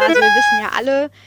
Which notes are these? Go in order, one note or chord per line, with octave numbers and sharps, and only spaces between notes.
C5
E4
B4
G#5